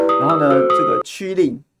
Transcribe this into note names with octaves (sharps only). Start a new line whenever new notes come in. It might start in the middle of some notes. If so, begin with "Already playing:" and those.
Already playing: E4 G4 B4 D5
D#6
E6
F#4 A4 C5 E6
D#6